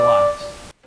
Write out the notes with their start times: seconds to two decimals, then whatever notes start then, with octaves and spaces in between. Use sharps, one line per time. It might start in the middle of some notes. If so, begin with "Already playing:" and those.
Already playing: D5